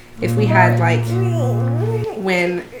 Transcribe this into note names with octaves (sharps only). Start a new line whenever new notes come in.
A#2
A#2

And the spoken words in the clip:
if we had like when